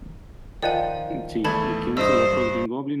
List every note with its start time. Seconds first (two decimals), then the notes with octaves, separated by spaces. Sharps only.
0.62 D#3 F3 D5 F#5 G#5
1.44 E2 A3 A5 B5 G#6
1.97 G2 C5 D#5 D#6 E6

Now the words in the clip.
¿no? Sí, ¿y quién es el otro Green Goblin?